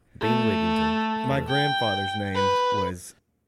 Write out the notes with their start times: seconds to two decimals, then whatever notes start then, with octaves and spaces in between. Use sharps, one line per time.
0.21 A3
1.49 G5
2.35 B4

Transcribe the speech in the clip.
Bean Wigington. My grandfather's name was